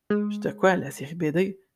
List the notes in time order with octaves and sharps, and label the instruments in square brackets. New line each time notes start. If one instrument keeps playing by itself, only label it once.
[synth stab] G#3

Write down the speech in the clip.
Je «De quoi la série BD?»